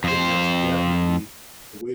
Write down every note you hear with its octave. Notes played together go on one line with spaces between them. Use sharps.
F2 C5